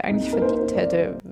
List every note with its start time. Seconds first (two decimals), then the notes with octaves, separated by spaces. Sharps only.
0.08 C2 A#2 A3 D#4
0.33 A#4
0.42 C5
0.75 C2 A#2 A3 D5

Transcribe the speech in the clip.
eigentlich verdient hätte,